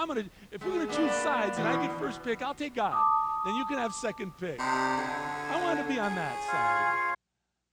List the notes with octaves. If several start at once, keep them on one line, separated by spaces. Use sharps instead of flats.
G#3
B2 A#3 D4
B2 E3
A5 D6 D#6
C3 D4 D#4 C5
D3 C#5
G#4
F4 C#5 F5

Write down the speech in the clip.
I'm gonna if we're gonna choose sides and I get first pick, I'll take God. Then you can have second pick. I want to be on that side.